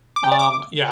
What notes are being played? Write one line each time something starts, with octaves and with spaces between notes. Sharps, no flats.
D6
G5
D5
D6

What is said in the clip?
Um, yeah,